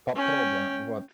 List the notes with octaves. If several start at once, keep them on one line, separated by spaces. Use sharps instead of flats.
C#4 G5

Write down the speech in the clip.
Попробуем, вот.